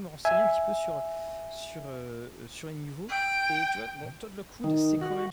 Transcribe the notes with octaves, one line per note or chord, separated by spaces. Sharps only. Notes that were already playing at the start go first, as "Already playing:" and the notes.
E5 G#5
G5
D#3
F#4